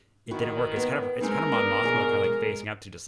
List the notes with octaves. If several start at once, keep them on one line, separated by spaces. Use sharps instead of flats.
D#3 E4 F#4
B3
G#3 C4 D#4 A#4
B3 D4
F2 B2 G#4
G#3